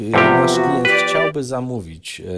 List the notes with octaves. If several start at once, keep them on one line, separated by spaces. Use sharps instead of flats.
E2 C3 F3 B3 F4 G4
F#4
G4 B4 D5